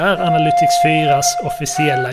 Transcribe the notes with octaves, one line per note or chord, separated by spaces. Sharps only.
F5
F#5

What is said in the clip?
är Analytics 4s officiella